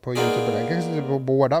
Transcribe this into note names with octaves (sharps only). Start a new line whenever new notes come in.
A#3 B3 D#4 F4 G#4 D5